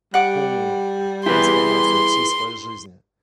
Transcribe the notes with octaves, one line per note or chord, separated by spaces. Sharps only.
G3 F#5 D6
E4 G#4 B4 G5 C6